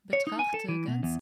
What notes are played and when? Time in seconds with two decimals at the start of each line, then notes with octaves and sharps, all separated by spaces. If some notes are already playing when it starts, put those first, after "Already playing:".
0.13 C#5
0.27 D#4
0.39 G#5
0.54 A4
0.69 E3
0.88 B2
1.03 E2